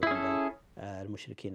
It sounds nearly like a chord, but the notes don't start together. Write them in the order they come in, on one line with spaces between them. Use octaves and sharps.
E4 G#4 C#4 A4